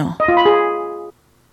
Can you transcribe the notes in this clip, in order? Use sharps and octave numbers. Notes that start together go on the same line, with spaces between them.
D#5
F4
B5
G#4